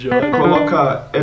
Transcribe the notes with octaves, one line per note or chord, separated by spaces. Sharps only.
B3
D4
B3
F3
D4